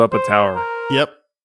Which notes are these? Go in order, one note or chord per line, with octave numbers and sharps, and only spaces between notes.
C5
A#4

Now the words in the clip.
up a tower. Yep.